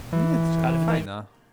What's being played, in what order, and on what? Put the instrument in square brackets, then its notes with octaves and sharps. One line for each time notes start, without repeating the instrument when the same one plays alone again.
[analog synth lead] E3